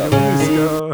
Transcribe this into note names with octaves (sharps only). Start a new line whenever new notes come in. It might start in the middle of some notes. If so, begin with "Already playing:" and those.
C#3 C#4
D#3 D#4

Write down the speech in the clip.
att- ironiska